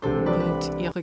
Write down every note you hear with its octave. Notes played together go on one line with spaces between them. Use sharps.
C2 C3 E3 G#3 D4 A4 C5
B4 D5
B4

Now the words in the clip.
und ihre